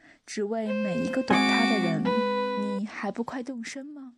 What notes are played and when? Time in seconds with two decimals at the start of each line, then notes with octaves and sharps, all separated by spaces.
0.66 C5
1.30 G#3 C4 F#4 G#5 D6
2.05 B4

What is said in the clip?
只为每一个懂它的人。你还不快动身吗？